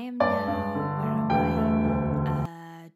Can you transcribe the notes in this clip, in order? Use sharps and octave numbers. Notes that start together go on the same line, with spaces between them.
G2 D5
G2
D3
A3
E1 G5
A3
D2
D3